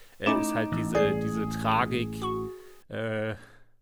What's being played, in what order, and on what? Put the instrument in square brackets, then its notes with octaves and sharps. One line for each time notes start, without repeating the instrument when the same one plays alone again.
[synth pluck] A3 C#4 E4 [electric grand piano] D#4 D6 E7
[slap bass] A1
[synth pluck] C2 D5 C7 [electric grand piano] G#4
[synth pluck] F#4 C#6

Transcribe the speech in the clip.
äh, ist halt diese, diese Tragik, äh,